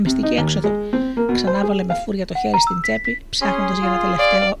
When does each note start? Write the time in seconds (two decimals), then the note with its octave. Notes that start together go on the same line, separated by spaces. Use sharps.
0.06 C3
0.23 D#4
0.38 D#2
0.64 G#3
0.93 C4
1.17 A#3
1.29 B2
1.47 C5
1.63 G#4
1.90 F5
2.35 F#5
2.54 A#5
2.67 E6
2.84 B6
3.05 B6
3.42 C#4 G#4 C6 D#6
3.83 F4
4.18 D5 F5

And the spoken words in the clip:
μυστική έξοδο. Ξανά βάλε με φούρια το χέρι στην τσέπη, ψάχνοντας για ένα τελευταίο